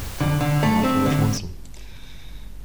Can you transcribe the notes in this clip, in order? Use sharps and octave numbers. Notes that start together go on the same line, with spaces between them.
D3
D3
A3
C4
D3